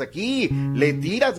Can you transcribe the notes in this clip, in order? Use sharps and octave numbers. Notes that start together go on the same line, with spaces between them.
C#3